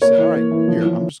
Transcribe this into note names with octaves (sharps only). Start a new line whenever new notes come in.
A#3 C#5
E3
A#3
E3
F3
F3